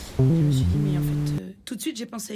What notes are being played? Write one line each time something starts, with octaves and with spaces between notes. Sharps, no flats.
C3
E3
D3
C3
F2
D3